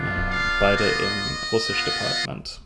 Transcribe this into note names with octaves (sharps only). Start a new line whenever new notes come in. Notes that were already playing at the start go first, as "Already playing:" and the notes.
Already playing: B3 D4 F4
F5
D#5
B3 F4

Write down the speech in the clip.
Äh, beide im Russisch Department.